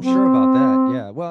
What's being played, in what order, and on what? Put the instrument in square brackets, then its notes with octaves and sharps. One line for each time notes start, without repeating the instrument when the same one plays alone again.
[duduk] C4